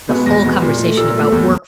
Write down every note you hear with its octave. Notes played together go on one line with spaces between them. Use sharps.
B2 G#3 B3
E2 A#6
B2 G#3 B3
A#2
F3 A3
A#2 E6
F3 A3
E2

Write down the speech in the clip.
the whole conversation about work